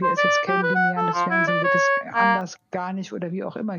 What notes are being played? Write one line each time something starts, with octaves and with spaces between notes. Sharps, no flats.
C5
D5
G4
B4
F#5
A4
F3
E4
D5
C#5
A#3